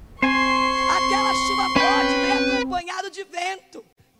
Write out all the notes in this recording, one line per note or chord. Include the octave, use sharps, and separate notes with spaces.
C4 C5 G#5 C6 C#6
C#4 B4 G5